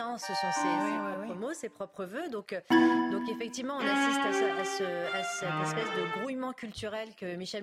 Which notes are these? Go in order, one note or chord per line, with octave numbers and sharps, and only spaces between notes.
D5 G5 A#5
D4 C6 F#6
B3 E4 B5 G#6 A6
C#4
G4
F5
D#3
A4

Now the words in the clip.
Hein. Ce sont ses, propres mots, ses propres voeux. Donc, euh, donc effectivement, on assiste à, à, ce, à cette espèce de grouillement culturel que Michel